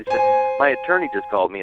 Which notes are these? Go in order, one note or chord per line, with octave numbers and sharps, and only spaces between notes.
C5 G#5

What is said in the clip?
He said, My attorney just called me.